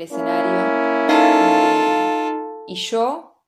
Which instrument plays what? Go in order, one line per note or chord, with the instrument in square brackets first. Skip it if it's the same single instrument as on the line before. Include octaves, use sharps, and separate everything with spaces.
[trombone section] A#3 C#4 E4
[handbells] D#4 F5 [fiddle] F4 A4